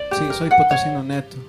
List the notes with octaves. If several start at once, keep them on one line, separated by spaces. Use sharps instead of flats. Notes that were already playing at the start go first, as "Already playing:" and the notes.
Already playing: D5
G4
A#4
F#5
C#5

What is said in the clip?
Sí, soy potosino neto.